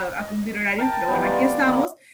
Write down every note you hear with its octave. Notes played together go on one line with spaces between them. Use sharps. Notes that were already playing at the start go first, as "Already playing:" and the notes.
D#5
A#4 G5 A5
E3 G3 B3 D#4
F4 D5
D#3 A#3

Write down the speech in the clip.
a, cumplir horarios, pero bueno, aquí estamos.